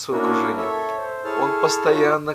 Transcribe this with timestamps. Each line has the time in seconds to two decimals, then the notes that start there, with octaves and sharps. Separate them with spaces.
0.12 A#3 C#4 D4 E4 F#4 A#4
0.57 A4 C#5 E5
0.97 C5
1.24 E4 G#4 A4 C#5 A5 F6
1.86 D#4 F4 F#4 C#5 A5 A#5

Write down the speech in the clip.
своего окружения, он постоянно,